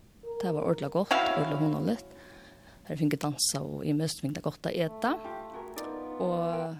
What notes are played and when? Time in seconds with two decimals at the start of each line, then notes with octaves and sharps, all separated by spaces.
0.25 A#4
1.11 C#4 E4 F#4 F5
4.84 A3
5.24 F4 G4
5.53 F#4 G#4 A#4
5.76 B3 D#4 F4 A#4 D5
6.53 A#4 G5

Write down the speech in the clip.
Det var ordentlig godt, ordentlig litt. Her fikk jeg dansa, og i mest fikk det godt å ete. Og